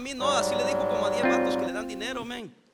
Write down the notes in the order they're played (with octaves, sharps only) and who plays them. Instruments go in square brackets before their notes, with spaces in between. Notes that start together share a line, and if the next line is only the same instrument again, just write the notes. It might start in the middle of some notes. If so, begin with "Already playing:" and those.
[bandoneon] G#2 F#3 G3
[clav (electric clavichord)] C4 F4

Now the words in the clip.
mí. No, así le dijo como a 10 vatos que le dan dinero, men.